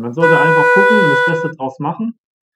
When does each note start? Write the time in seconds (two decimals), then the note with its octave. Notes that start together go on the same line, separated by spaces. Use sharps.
0.22 B4